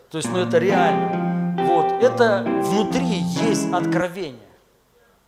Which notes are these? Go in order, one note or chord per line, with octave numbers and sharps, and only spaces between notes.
A#2
F3 G#3 C4 G4
F3
C4 G4
A#2
G3 C4 E4 G4
F2
C#3 E3 G#3 E4
E3